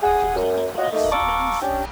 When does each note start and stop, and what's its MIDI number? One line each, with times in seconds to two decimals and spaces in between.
0.02 0.34 68
0.02 0.34 78
0.35 0.66 42
0.78 0.87 65
0.78 0.87 66
0.78 0.87 73
0.78 0.87 75
0.92 1.08 57
0.92 1.08 58
0.92 1.08 63
1.11 1.58 77
1.11 1.58 81
1.11 1.58 82
1.11 1.58 85
1.11 1.58 86
1.11 1.58 88
1.61 1.84 61
1.61 1.84 62
1.61 1.84 67